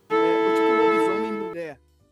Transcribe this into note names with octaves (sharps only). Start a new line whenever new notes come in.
E4 A4